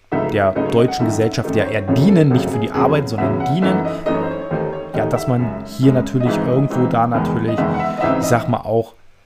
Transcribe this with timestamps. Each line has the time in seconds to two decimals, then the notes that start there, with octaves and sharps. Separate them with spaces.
0.12 C#2 C#3 F#3 A3 D#4 E5
0.55 C#2 C#3 F#3 A3 D#4 D#5
0.66 C#5
0.78 D#5
0.88 F#5
1.00 F#2 D#3 A3 D#4 E5
1.44 F#2 D#3 A3 D#4
1.61 C5
1.65 C#5
1.88 G#1 F#2 C#3 F#3 A3 C#5
2.08 A4
2.31 G#1 F#2 C#3 F#3 A3 A4
2.53 G#4
2.74 E2 C#3 F#3 G#4
3.18 E2 C#3 F#3 E5
3.40 F#5
3.62 F#2 E3 A3 D#4 E5
3.85 D#5
4.06 F#2 E3 A3 D#4 D#5
4.14 C#5
4.23 C5
4.31 C#5
4.41 C#5
4.51 D#2 D#3 A3 D#4 C5
4.73 C#5
4.94 D#2 D#3 A3 D#4 D#5
5.16 E5
5.39 F#2 C#3 G#3
5.82 F#2 C#3 G#3
6.20 D#5
6.25 G#1 G#2 E3 C4 D#4 E5
6.48 D#5
6.70 G#1 G#2 E3 C4 D#4
7.14 F#1 E2 D#3 G#3
7.48 D#5
7.58 F#1 E2 D#3 G#3 E5
7.74 F#5
7.80 E5
7.98 D#5
8.01 C#2 C#3 E3 C4 D#4 E5
8.23 D#5